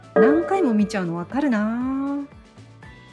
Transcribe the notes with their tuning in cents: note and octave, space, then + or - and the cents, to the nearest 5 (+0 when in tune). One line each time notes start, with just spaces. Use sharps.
A4 +0 D5 +0 F5 +0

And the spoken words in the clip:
何回も見ちゃうのわかるな。